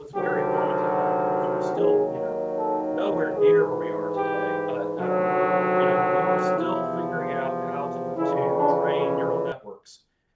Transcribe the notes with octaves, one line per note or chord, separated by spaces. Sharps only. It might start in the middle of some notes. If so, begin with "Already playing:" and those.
D2 C3 D#3 F#3 G4
D#2 D#3 F#3 G#4
A4
G#2 E3 G#4
G4
D2 C3 D#3 F#3
F#4
E2 C3 F3 E4
F2 C#3 E3 E4
D4
C#4